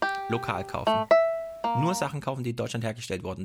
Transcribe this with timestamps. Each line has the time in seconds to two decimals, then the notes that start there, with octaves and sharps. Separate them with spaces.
0.02 G4
0.87 A3
1.11 E5
1.64 A#3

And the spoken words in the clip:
Lokal kaufen. Nur Sachen kaufen, die in Deutschland hergestellt wurden.